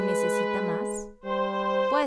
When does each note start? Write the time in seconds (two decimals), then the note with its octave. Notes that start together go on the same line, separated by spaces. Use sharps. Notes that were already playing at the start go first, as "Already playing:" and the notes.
Already playing: G#3 B4
1.25 G3 C5